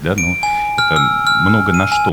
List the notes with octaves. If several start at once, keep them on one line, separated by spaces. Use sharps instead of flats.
D7
G#5
F6
E6
F6
D#7
G#5